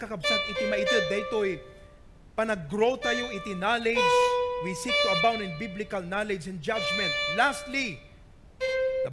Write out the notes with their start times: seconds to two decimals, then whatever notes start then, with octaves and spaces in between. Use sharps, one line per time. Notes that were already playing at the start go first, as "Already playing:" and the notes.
0.24 D5
0.56 C5
0.86 D5
3.02 D5
3.95 B4
4.89 D5
6.74 D5
8.61 C5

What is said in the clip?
kakabsat, iti maitid, daytoy, panag-grow tayo iti knowledge, we seek to abound in biblical knowledge and judgment. Lastly, the